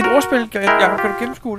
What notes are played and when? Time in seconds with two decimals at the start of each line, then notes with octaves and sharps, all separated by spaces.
0.01 F#4 A#4
0.67 G#3 E4 A#4 G5
0.98 F4 G4